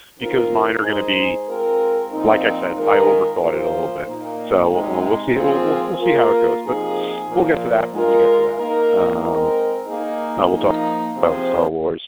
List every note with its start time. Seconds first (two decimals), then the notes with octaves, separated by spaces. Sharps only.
0.18 D#3 C4 F4 A#4
0.82 G#3 D#4 G#4 C5
1.48 G#3 C4 F4 A#4
2.12 A#2 F3 C4 D#4
2.76 D#3 G#3 F4 A#4
3.41 A#2 F3 A#3 F4 C5
4.06 A#2 A#3 D#4
4.71 C3 G#3 D#4
5.35 A#2 F3 C4 F4 G#4
5.99 A#3 F4 A#4
6.64 C3 F3 A#3 D#4 G#4
7.29 A#2 F3 A#3
7.93 G#3 F4 A#4
8.57 A#3 D#4 A#4
9.23 G#3 C4 D#4 A#4
9.87 A#3 D#4 G#4
10.51 F3 A#3 D#4
11.16 C3 F3 C4 G#4 C5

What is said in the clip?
because mine are going to be, like I said, I overthought it a little bit. So uh, we'll see. We'll, we'll we'll see how it goes, but we'll get to that when we get to that. Um, uh, we'll talk about Star Wars.